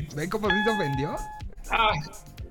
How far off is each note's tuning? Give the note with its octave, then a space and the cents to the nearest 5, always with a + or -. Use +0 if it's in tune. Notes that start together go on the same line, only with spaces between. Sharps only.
G#5 +40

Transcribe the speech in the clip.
¿Ven cómo se ofendió? Ah,